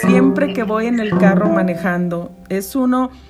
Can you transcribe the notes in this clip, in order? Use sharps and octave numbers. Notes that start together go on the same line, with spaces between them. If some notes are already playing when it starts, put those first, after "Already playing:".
F#3 G3
F3 F#3
E4